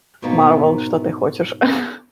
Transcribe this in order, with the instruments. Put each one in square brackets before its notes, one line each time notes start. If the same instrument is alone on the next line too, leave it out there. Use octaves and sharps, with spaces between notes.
[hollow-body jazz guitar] G#2 B2 A#3 B3 D#4